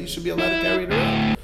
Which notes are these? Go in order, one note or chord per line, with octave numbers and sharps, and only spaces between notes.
E4
D2 A2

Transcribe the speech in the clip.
You should be allowed to carry it around,